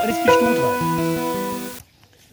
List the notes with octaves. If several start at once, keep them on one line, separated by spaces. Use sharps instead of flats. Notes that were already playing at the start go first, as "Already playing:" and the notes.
Already playing: F5
E4
E4 B4
B3
B3
E3
E4
B3
G3
B3